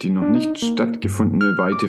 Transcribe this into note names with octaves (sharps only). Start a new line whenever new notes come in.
D4
D#4
A#3
G2
F6
D6